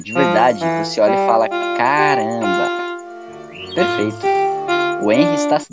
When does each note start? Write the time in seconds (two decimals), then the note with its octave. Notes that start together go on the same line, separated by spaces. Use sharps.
0.16 F3
0.61 E3
1.07 G3
1.52 F4
1.98 G4
2.42 F4
3.78 F4
4.23 G4
4.69 F4
5.14 D4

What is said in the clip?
de verdade. Você olha e fala: caramba, perfeito. O Henry está se